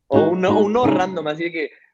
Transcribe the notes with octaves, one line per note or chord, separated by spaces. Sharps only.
G#3 D#4 F#4
G#3 D#4 F#4
C#3 G#3 D#4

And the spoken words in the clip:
O uno, uno random, así que,